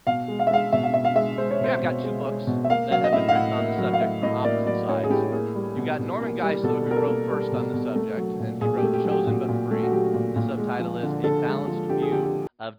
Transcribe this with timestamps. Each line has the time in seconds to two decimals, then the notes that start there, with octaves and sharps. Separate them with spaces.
0.07 B2 F5
0.28 G#3
0.39 F5
0.47 E5
0.50 G#3 F5
0.73 B2 E5
0.84 F5
0.94 B2 E5
1.05 F5
1.15 G#3 E5
1.38 G#3 C5
1.51 C#5
1.60 B2 C5
1.82 B2
2.04 G#3
2.25 G#3
2.47 B2
2.65 E5
2.70 A#3 F5
2.91 F#3 F5
3.04 D#5
3.13 A2 E5
3.28 F5
3.35 A2 F#5
3.57 A#3
3.79 F#3
3.93 F5
4.01 A2 E5
4.23 A2 D#5
4.44 A#3 D5
4.67 F#3 D5
4.89 A2 C#5
5.03 G#4
5.10 A2 G4
5.22 G4
5.32 A#3 G#4
5.55 G3
5.76 B2
5.99 B2
6.20 A#3
6.42 G3
6.63 B2 A4
6.86 B2
6.91 A#4
6.96 A4
7.07 A#3
7.29 G3
7.52 B2
7.73 B2
7.95 A3
8.17 F#3
8.40 A#2
8.61 A#2 G#4
8.77 A3 G4
8.94 G4
9.04 F#3
9.11 G4
9.27 A#2 F#4
9.48 A#2
9.71 A3
9.83 F#4
9.92 F#3 G4
10.14 A#2
10.36 A#2
10.58 G#3
10.79 F3
11.03 D3
11.24 D3 A4
11.45 G#3
11.68 F3
11.89 D3 G4
12.02 G#4
12.12 D3 G4
12.23 G4